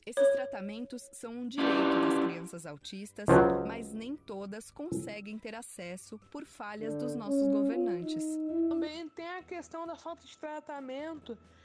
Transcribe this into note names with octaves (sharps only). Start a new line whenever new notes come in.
C#5
C#4 D4 E4 F4 G4 B4
C#2 F3 F#3
D3
C#4
F4
D#4
E4